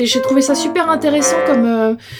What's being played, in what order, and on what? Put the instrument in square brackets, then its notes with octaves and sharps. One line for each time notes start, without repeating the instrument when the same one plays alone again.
[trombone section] C5
A#2 E4
A1
G2 D3 F#3 C5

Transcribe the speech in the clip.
Et j'ai trouvé ça super intéressant comme, euh,